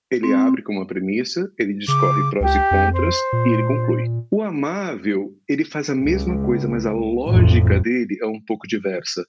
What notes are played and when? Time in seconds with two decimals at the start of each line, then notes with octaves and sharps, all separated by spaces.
0.23 C4
1.88 C#3 D6
2.41 C#2 G4
2.71 F2
2.93 C5
3.33 A#2
6.02 C#2
7.26 A1 F2 A2